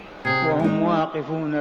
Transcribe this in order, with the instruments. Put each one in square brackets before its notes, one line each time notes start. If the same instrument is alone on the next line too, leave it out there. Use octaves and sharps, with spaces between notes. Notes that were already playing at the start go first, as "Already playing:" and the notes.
[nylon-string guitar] C3 [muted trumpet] G#4
[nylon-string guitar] G#3 D#4